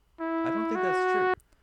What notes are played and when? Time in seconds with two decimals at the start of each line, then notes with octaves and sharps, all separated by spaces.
0.20 E4
0.75 F#4